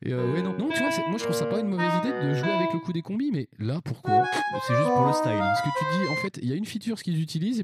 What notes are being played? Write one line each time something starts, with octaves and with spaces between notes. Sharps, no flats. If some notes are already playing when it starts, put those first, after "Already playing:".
F#2
E4
A#2
D#4
B2
E4
F#4
G#5
C5
D5
B3
D#4
F5
B5
C5
C6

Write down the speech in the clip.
Et euh, ouais, non, non, tu vois, moi je trouve ça pas une mauvaise idée de jouer avec le coup des combis, mais là pourquoi? C'est juste pour le style. hein. Parce que tu dis, en fait, il y a une feature ce qu'ils utilisent, et